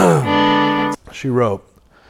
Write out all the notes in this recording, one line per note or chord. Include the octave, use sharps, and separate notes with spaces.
D3 G#3 B3 D4